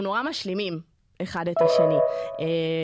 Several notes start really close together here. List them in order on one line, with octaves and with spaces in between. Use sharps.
E5 B4 C#5 D#5